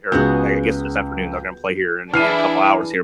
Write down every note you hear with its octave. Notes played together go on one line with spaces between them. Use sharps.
C#2 B3 F#4 G#4 G6
E3 D4 E4 G#4 F6 C7 D#7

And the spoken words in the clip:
or I guess this afternoon. They're going to play here in, in, a couple hours here.